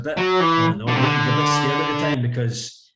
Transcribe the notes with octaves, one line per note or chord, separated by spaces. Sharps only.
F#3
E3
D3
C3
D3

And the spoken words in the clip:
bit, oh no, he was, he was a bit scared at the time because